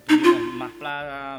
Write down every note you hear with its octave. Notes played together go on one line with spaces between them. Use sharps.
D#4
F4